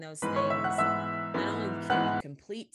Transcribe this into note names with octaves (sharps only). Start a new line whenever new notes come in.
G#2 E3 G#3 B3 B4 B5
C#5 C#6
E5 E6
F#5 F#6
G#2 E3 G#3 B3 E5 E6
G#2 E3 G#3 B3
G#2 E3 G#3 B3 F#5 F#6